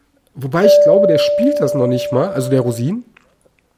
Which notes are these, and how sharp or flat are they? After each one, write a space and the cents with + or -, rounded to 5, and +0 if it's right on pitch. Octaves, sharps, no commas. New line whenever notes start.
D5 -5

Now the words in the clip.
Wobei ich glaube, der spielt das noch nicht mal, also der Rosin.